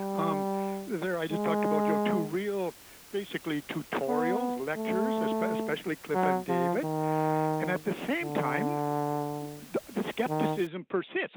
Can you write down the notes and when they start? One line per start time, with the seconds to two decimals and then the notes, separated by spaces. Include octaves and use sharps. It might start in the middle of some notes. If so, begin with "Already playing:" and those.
Already playing: G3
1.31 G#3
4.08 B3
4.76 A3
6.14 F#3
6.48 F3
6.84 D#3
8.22 D3
10.29 D#3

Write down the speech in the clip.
Um, there, I just talked about you know two real, basically tutorials, lectures, especially Cliff and David, and at the same time, the, the skepticism persists.